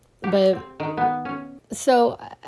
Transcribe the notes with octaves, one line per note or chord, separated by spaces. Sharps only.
G4
C4
D#3
B3
C#4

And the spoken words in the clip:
But so